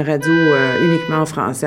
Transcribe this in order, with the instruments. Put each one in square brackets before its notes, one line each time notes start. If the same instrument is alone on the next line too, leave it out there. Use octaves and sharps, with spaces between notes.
[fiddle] B4 [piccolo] G6